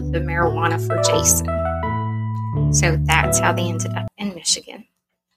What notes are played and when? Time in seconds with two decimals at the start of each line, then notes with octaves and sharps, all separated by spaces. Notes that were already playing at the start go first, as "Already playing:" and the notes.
Already playing: D2 D3 B3
0.42 A2 A3 F#4
0.90 E5
0.98 D5
1.05 B4
1.12 E2 E3 B3 A4
1.48 E5
1.65 F#5
1.83 A2 A3 B5
2.53 D2 D3 A3
3.23 A2 F#3 B3 E5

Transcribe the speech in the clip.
the marijuana for Jason. So that's how they ended up in Michigan.